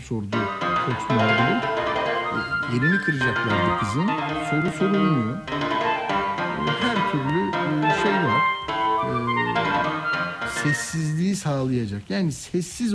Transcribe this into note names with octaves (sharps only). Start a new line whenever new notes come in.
G2 G3 C6
D#6
F2 F3 D#6
A#2
A2
A2 A3
C3 C4 F5
A#2 A#3
C3 C4
A2 A3
A#2 A#3 D#5
A2 A3 D6
C3 C4 D#5
A#2 A#3 F5
C6
D#6
F6
D3
A6
G6
A6
C3 G6
A#2 F6
F2 F3 A#5
C6
D#6
D6
C6
A#5
D#3 A5
D3 F5
D#3
F5
D#3
D#3
D#3
C3
D3 D#5
A#2
A2 A3
A#2 A#3 A5
G5
G2 G3 F5
F2 F3 A5
A#5
C6
A#2 A#3
A#2 A#3
G2 G3
A#5
F2 F3
A3 A5
G3
F3
G2 G3
A#5
C6
A2 A3
D6
D6
C6
A#5
A5
A#2 A#3 F5
G2 G3
A5
F2 F3
D#3 D6
D#6
F6
F2 F3
A#2 A#3 F6
A#2 A#3 A6
A#6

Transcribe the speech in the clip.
sordu Fox muhabiri. E, elini kıracaklardı kızın. Soru sorulmuyor. E, her türlü e, şey var. Sessizliği sağlayacak. Yani sessiz